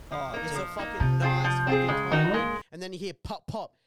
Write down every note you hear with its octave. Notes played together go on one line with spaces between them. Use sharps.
F3
A#3 D#4
F3
A#3 D#4
C3 F3
C4 F4 G#4
F3
C4 F4 G#4
C#3 G#3
D#3 D#4 F#4
G#3 A#3